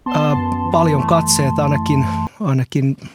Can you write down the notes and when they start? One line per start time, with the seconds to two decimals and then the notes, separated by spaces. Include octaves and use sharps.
0.06 B3 A5 C6
0.36 F#2
0.65 E3
0.95 A3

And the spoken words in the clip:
äh, paljon katseet ainakin, ainakin